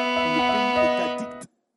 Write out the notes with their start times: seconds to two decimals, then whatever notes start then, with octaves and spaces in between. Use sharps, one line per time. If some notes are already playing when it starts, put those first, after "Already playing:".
Already playing: B3 E5
0.16 E5
0.39 F#5
0.49 E5
0.76 D#5